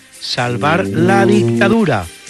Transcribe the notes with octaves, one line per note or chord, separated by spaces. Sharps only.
G2
A#2
A#2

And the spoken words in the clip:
salvar la dictadura,